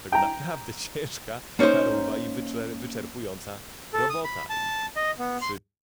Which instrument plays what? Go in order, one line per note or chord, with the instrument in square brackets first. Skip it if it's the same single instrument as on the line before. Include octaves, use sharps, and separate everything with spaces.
[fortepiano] G5 A#5
[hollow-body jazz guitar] A#3 C#4 D#4 A#4 C5
[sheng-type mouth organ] A4
D#6
B5
A5
D#5
B3
C6